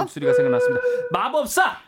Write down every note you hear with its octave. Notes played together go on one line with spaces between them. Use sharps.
B4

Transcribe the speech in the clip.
목소리가 생각났습니다. 마법사!